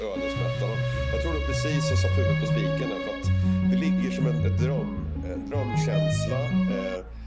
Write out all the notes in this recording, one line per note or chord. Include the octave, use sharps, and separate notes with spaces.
C#4 C#5
B2
B2
B2
C#2
C#2
C#2
B2
D#3
F#2
F#2
D#3
D#3
C#4
C#4
C#4
F#2 C#5
F#3
F#3
F#3
B3
D#3
F#2
D#3
G#3
D#2
C#4
C#4
G#2 G#4
D#3
D#3 D#5
G#2
B2 C#5
F#3
B3